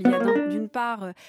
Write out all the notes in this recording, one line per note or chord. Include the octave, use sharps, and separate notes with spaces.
B3
C#5
A#3
A#4
D4